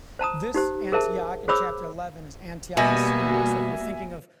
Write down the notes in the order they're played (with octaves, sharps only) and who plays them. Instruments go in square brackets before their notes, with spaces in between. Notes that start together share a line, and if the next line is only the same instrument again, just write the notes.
[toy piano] C5 A5 A#5 D#6
D#4 G4 C5
G#4 A#4 C5 E5 A5
G#4 C5 C#5 B5 D6 E6
[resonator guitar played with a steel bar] B2 [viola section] G3 A#3 F#4 [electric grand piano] E5 G#5 A#6